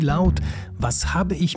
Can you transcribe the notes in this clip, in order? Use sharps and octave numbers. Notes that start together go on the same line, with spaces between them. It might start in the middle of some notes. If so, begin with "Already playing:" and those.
B2 G3
D2 G2
F#2
D2
D2
C#2